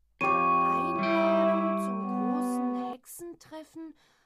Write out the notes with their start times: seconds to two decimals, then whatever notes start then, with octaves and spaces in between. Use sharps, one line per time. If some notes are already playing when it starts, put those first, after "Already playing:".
0.21 F2 G4 C#5 C#6 D#7
0.99 G3 E4 G5
2.06 B3